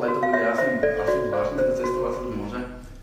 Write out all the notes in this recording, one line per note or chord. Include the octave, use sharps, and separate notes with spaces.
F#4
F5
C#5 E5
C5 E5
A4 D5
F#4 D5
C5
C5
F#4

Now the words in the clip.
leto bude asi, asi zvláštne, teda cestovať sa tu môže.